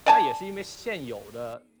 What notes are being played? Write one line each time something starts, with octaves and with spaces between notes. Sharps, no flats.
D5 G#5 A5